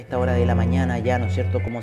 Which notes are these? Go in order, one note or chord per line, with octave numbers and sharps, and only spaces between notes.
F2
F#2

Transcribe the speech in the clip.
esta hora de la mañana ya, no es cierto? Como